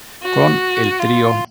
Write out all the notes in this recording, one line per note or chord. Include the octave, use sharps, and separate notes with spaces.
F#4
F4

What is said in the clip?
con el trío